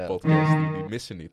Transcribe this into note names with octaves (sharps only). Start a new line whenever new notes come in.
D#3